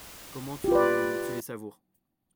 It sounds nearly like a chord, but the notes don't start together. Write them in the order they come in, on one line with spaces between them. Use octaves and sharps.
G4 F4 B4 D5